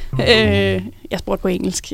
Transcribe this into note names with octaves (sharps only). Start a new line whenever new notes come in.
C3
E2
B2
F#2
G2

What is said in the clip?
Øh, jeg spurgte på engelsk.